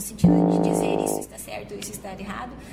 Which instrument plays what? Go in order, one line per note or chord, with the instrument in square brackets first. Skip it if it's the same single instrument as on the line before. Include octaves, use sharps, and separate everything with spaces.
[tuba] G#1 [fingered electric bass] F3 D4